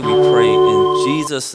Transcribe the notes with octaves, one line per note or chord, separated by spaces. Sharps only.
D3 F#4 C6